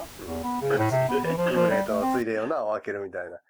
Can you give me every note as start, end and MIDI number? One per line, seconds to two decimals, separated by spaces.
0.27 0.42 40
0.43 0.61 59
0.62 0.74 49
0.78 0.87 45
0.91 1.04 48
1.09 1.20 59
1.25 1.33 52
1.38 1.49 53
1.54 1.68 53
1.70 1.82 55
1.89 1.97 57
2.02 2.15 60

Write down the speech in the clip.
ざ？うん。原付で空冷と水冷をな、分けるみたいな。